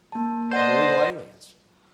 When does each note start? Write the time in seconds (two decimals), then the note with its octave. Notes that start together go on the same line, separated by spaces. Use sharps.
0.12 A#3 A5
0.51 B4 C5 D5 D#5 F#5